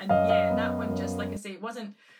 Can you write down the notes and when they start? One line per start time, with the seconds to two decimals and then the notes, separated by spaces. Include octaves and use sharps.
0.09 F#2 D#5 F5
0.29 D#5 F5
0.50 B3
0.89 F#2